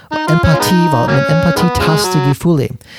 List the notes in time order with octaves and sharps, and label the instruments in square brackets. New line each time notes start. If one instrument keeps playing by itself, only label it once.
[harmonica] D#4
F4
C#4
F4
G#3 B3 D#4
F#3 A#3 C#4
D#3 G#3 B3
C#3 F3 G#3
F#3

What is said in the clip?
Empathie, weil mit Empathie du Gefühle.